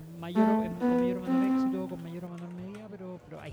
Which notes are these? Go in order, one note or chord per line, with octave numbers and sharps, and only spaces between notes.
A3
B3
C4